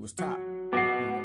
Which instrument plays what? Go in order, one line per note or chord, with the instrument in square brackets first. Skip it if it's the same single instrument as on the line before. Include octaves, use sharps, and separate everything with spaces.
[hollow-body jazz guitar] F#3
[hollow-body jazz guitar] B3 F#4 [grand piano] D6 C7